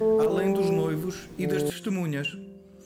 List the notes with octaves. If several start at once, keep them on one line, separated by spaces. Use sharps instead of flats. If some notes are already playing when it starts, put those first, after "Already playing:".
Already playing: A3
G3
D3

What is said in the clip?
além dos noivos e das testemunhas.